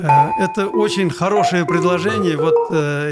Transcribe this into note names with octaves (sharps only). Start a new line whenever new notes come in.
A5
F4
F5
F#4
A4
A#4
A#5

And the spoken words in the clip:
Э, это очень хорошее предложение. Вот э,